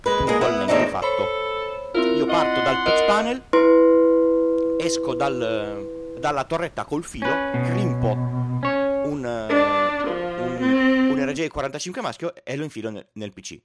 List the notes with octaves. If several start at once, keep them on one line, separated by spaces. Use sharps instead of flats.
G#3 B4
G#3 A#3 G#4
B3 E4 F#5
E2 A2 C4 D4 D#4
A4 C5 C#5 B5
C4 E4 F4 A#4
D5 D#5 F#5 C6
A#4 D#5
E4 B4 C6
C#4 B4
B2
C#4 C#5
D4
F3
C4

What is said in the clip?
puntualmente fatto? Io parto dal patch panel, esco dal, dalla torretta col filo, crimpo un, un, un RJ45 maschio e lo infilo nel, nel PC.